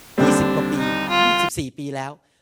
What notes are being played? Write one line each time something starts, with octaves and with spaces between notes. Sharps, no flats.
D#2 D3 G3 C4 D4
D#4
F4